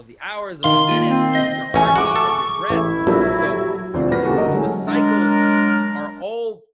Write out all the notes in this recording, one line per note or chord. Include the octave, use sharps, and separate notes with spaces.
D#3 F5 C6
A#3 F4
C4
D#5
A1 C#4 E5 G#5 C#6
F#4 G#4 D6
A4
A1 E4
A#1 F#3 G3 A3 F#4
E1 D2 C4 F4 D5
D#1 E4 F#4 B4 F6 A#6
C#3 E3 A#3 F#4 G4 A4
F#1 D3 A#4 D#5
E3 F#3 G#3 A3 C#4
F#3 G#3 D4 A#4